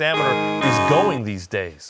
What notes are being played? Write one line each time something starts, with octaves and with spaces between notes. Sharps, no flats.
G#2 D#3 G#4
F#2 C#3 D#4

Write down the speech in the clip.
Amateur is going these days?